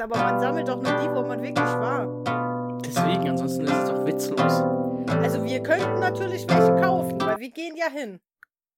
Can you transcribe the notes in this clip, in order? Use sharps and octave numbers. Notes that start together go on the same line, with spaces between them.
B2 G3 B3 F4
B2 G3 D4 G4
B2 B3 D4 F4
B2 B3 F4
F2 C3 F3
C3 G3 D4 F4
E2 B2 G3 C4 F4
A2 E3 G3
A2 G3 B3
F2 C3 F3 A3 E4
E4 G4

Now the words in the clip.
aber man sammelt doch nur die, wo man wirklich war. Deswegen, ansonsten ist es doch witzlos. Also wir könnten natürlich welche kaufen, weil wir gehen ja hin.